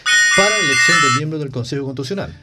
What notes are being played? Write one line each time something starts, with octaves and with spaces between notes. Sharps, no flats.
D#6 F#6 A#6 C#7 D#7 G7
D6 F#6 C7 D#7
A#6 C7 E7
E6 A6